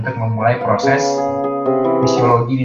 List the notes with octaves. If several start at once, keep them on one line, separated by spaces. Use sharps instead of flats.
A#4
B3
F5
C#3
G#4
G#4
C3
E3
G#4
B3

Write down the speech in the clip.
untuk memulai proses fisiologi